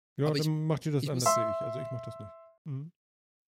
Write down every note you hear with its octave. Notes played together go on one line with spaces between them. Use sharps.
E5 C6 E6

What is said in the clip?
Ja, Aber dann ich- macht ihr das anders, muss- sehe ich. Also ich mache das nicht. Mhm.